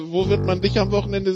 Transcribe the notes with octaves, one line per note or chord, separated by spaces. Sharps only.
G1
B1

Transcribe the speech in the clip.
wo wird man dich am Wochenende